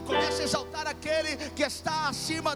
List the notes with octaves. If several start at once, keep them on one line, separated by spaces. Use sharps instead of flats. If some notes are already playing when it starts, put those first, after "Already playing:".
G4 B4 D5 A5